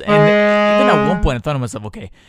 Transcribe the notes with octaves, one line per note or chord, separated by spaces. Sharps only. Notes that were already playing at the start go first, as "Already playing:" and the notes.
G#3